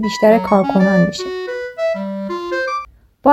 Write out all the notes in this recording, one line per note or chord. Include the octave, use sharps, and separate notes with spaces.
B5
F#3
C#6
C#4
D5
F#4
B4
E5
G3
F4
C5
D6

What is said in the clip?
بیشتر کارکنان میشه. با